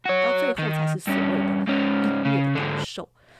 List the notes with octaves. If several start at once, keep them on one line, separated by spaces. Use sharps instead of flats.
F#4 C#5
D#3
G2 C#4
G#2 C#4
C#3
G#2 D3